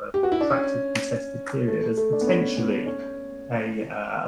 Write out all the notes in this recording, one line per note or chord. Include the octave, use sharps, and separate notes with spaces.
G4
F#4
E4
D4
C#4
A3
A3
D4
B3
C#4
B3
C#4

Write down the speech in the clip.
a protracted contested period as potentially a, uh,